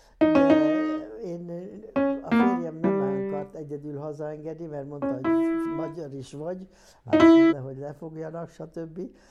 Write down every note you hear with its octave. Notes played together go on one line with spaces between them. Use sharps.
D#4
C#4
D#4
C#4
A#3
B3
G3
C#4
E4
D#4
E4